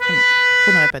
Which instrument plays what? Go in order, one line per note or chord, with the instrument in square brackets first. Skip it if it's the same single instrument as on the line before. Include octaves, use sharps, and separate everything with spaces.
[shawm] B4